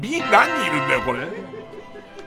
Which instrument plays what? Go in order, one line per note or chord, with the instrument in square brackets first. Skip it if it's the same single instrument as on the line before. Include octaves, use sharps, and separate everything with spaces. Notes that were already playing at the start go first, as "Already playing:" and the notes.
[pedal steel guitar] C4 F4 [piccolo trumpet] C5 [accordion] E5 A#5 E6